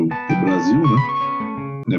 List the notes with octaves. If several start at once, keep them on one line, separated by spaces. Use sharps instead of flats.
B3 A5
E3 G5
C#4 A5
F#3
C#3 C#6
B5
B3
C#6
C#4
A3
C#3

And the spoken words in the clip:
o Brasil, né, né